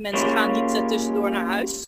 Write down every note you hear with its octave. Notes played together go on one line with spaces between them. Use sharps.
G3 A#3 C#4 F4 G#4 C#5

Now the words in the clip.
Mensen gaan niet tussendoor naar huis.